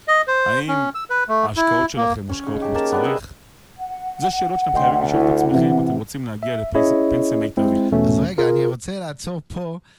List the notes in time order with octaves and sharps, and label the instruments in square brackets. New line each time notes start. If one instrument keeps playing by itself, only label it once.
[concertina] D#5
C5
C#4
E6
B4
A3
E4
A#3
[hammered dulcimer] C#4 C#5
C#3 D#4
G4 A5
A#3 A#4 A5
B3 D4 A#4
G#4 B4 D#5 E5
[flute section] F#5
[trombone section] D2 [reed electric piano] D#5 G5 C6
[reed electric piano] E4
[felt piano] C3 E3
[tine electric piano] E5
C#4 E4 G#4 C#5 D#5
G#3 C4 E4
E2 B2 A3 C#4
F4 G#4 A#4